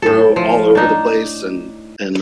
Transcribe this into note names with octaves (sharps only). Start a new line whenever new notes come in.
A2 A4
F3
D4 D#4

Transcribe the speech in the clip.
grow all over the place, and and